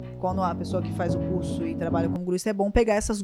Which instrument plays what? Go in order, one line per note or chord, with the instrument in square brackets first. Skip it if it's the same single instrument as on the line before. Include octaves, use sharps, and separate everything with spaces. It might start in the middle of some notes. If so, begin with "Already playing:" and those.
Already playing: [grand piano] B1 B2 C#5
F#1 F#2 C#3
G#1 G#2 E3
E1 D2 C#3 E3 C#5
F#1 E2 C#3 E3
G#1 F#2 C#3